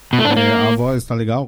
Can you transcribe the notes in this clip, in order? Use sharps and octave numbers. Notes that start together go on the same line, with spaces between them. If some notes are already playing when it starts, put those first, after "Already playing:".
B2
A3
D4
B3
A#3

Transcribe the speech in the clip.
É, a voz tá legal?